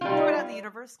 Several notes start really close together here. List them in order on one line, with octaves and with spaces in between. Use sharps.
F4 G3 D#4